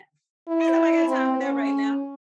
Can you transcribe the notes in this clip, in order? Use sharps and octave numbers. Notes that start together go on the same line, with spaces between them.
E4
C4
C#4